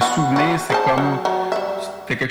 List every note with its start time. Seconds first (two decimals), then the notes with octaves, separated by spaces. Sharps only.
0.01 E3 B3 F#4
0.36 E3 F#4
0.70 G#4 C5 A5
0.98 F#3
1.25 F#3
1.52 G3 E5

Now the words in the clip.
souvenir, c'est comme c'était quelque